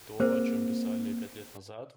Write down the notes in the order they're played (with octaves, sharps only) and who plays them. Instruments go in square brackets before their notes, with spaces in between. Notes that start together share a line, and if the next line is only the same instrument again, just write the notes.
[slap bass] A#3 C4 [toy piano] G#4 A#4 C5